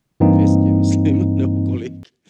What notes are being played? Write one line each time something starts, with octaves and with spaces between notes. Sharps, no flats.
G2 E3 A#3 C4 D#4